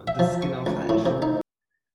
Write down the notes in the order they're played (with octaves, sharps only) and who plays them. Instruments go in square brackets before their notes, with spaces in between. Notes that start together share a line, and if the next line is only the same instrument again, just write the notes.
[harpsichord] E5
F3
C#6
C#2
A2
C3
D#4